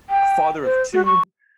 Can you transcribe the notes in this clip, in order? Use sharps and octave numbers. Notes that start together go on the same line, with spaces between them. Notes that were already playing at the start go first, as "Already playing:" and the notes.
G5
C5
F#4
C#6